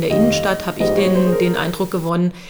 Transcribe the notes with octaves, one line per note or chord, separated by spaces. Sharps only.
F1 D#2 D#3 G3 D#5
A#1 G#2 G3 D#5
C#5
C5
G#4
A#4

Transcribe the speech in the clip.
der Innenstadt habe ich den, den Eindruck gewonnen,